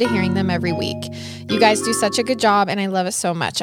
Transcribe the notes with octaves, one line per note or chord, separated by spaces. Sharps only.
G2 D3 A#3 F4 F#4
D#5 G#5
C4 D#4 F4 G4 C5
C#6 E6 A6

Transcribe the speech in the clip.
to hearing them every week. You guys do such a good job and I love it so much.